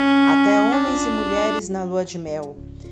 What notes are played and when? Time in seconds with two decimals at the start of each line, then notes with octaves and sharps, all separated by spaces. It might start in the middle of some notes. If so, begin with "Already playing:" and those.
Already playing: C#4
0.72 D4